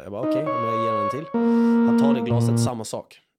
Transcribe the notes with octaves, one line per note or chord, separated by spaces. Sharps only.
D#4
C#5
A#3
A#2